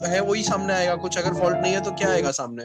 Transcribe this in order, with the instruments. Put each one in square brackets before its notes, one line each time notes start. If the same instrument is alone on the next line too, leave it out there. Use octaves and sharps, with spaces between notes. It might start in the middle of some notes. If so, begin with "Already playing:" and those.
Already playing: [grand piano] F2 D3 F3 E5
F5
F2 D3 F3 G#5
G#5
E2 D3 F3 A5
D5
E5
F5
G#5
E2 D3 F3 A4